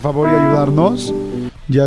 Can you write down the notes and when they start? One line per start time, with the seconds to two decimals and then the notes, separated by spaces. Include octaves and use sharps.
0.23 B2 E4
0.51 G3 D4 G4
0.78 B2
1.04 G3 D4 G4
1.32 B2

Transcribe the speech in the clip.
favor, y ayudarnos. Ya